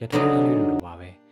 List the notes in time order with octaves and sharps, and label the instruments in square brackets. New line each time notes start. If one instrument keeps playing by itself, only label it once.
[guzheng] D3 F#3 B3 D#4 G#4